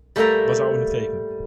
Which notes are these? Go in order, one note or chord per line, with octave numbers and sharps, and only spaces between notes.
G3 A3 A#3 E5 G5 A#5